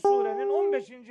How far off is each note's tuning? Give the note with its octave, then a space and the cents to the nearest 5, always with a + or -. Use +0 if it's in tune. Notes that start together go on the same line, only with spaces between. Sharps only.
G4 +40